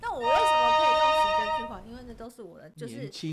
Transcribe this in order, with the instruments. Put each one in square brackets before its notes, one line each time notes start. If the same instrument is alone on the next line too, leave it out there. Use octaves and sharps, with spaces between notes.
[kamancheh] D#5 A#5